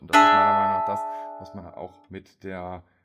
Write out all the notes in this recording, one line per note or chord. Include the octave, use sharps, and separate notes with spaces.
D4 G#4 E5